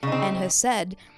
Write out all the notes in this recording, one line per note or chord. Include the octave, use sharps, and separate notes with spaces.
C#3 C4 D#4